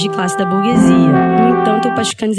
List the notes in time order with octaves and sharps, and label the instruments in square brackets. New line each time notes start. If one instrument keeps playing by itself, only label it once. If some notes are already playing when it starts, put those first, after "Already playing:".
Already playing: [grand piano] E3 [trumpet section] G4
[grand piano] F3 A3 C4 [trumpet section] G4
[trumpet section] F#4
G4